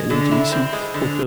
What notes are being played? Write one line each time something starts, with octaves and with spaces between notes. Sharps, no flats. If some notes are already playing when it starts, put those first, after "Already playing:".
Already playing: G#3
D3
E4
C4
G#3
D3